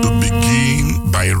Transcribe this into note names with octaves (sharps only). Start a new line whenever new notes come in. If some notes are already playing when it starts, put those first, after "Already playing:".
Already playing: A#3
A#3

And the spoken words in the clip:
to begin by